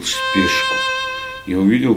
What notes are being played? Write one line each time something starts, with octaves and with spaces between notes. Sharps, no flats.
C5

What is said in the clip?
спешку. Я увидел,